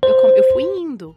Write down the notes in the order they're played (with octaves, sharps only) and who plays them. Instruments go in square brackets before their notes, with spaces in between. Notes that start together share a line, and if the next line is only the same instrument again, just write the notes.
[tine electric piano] C5